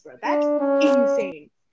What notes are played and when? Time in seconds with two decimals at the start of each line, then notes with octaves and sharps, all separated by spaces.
0.26 D4
0.59 C#4